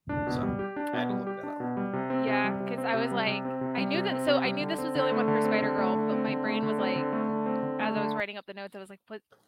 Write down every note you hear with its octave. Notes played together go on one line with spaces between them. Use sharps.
D4
B2
G3
G4
D4
B2
G3
G4
D4
B2
G3
C3
C4
C3
G3
C3
C4
C3
G3
C3
C4
C3
G3
C3
C4
C3
G3
D3
C4
D3
A3
D3
C4
D3
A3
D3
C4
D3
A3
D3
C4
D3
A3
D3
C4
D3
A3
D3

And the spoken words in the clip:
So I had to look that up. Yeah, because I was like, I knew that. So I knew this was the only one for Spider Girl, but my brain was like, as I was writing up the notes, I was like, what?